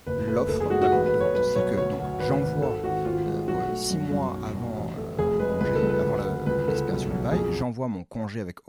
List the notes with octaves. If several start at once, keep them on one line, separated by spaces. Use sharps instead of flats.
F#1 B4
A3 B4
F#1 A4
G#4
G#3 F#4
F#4
A1 B4
B4
A3
C#5
B1 B4
B1 C#5
D2 C#5
D2
G#1 B4
G#1
G#1 A4
G#1 F#4
G#1 F4
G#3
B1 F#4
A3
F#2
F#2
B1
B1
A1
A3
F1 G#4
G#3 B4
C#2 B4
A4
C#2
B4
D2
D2
C#2 B4
C#2 A4
B1
B1
F2 G#4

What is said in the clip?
l'offre de vente. C'est-à-dire que donc j'envoie euh, six mois avant euh, le congé, avant le- l'expiration du bail, j'envoie mon congé avec